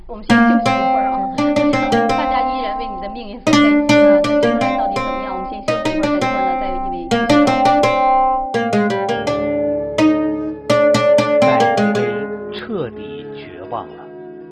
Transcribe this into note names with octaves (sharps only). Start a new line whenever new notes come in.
A#3
C4
D4
D4
C4
A#3
C4
D#4
D4
D4
D4
A#3
C4
C4
D#4
D#4
D4
C4
A#3
D4
C4
D4
C4
A#3
G#3
G3
A#3
D4
D#4
D4
D4
D4
C4
A#3
G#3
G#3